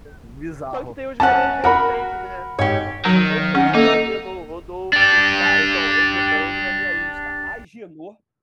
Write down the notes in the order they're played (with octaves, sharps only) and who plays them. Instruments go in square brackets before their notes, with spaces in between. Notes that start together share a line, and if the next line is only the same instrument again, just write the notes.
[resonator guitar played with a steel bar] F#2 C#4 F#5 [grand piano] A5
[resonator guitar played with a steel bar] F#4 [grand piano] A#4 F#5 B5
[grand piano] G#2 [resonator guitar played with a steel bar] G4 C#5
[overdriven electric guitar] D#3 [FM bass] F#3
[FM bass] C#4 [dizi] F#5
[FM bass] A#3 [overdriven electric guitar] D#4 [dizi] A4
[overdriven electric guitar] D4 G4